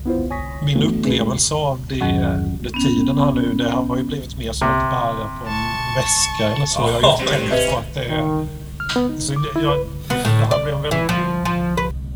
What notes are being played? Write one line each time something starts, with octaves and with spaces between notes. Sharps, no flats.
B3 E4 F4 C5
C#5 G#5 C#6 D#6 A#6 B6
E3 A3 B3 D4 F#4 A4
A3 C4 C#4 G#4 B4
G#3
F2 G#2 D#3 F#3 C#4
B3 C#4
C3
A5 C#6
G2 C4 G4
C#4 B4 D#5 E5
D#3
F6
B3
D#4
D6
E4
B4
B3
A2
D5
E3
F3
F3
B4